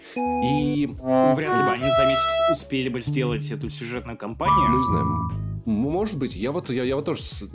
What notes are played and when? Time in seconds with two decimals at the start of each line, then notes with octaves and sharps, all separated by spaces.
0.16 B3 G#5
1.00 C3
1.45 F#4
1.82 E5
3.07 D3
4.46 D2 B5 D6
4.88 F2 A2 E3
5.30 G#1